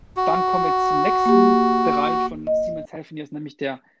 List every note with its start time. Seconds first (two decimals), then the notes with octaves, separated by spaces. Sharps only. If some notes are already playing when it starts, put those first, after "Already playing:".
0.17 F#4
1.26 A#3 G4
2.47 D#5